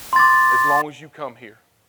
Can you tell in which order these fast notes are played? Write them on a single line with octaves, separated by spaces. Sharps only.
C6 A6 D6